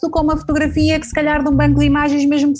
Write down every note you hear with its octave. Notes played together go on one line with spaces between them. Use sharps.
C#3
D3
F#2
D#2
F#2
A#3
E3
B3
B1
F3
D#3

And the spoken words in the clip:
do que a uma fotografia que se calhar de um banco de imagens, mesmo que